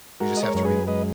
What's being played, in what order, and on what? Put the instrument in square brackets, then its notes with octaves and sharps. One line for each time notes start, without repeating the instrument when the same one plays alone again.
[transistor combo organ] G#3 F#4 A#4
D#5
A#4 C#5
F#2 C#5
G#4 B4
G#3 B4 D#5